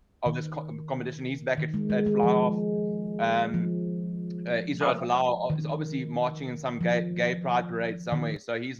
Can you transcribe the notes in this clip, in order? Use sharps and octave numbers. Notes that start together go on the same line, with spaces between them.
D#3
D#3
G#3
G#3
G#3
F3
F3
D#3
F3
D#3